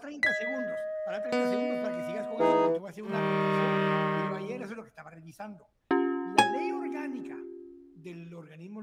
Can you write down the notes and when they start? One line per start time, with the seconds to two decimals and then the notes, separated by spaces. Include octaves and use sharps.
0.23 D#5 G#6 B6
1.32 B3
2.40 E3 D#4 G#4
3.08 D#3 G3
5.91 C#4 F4 G4
6.38 G#5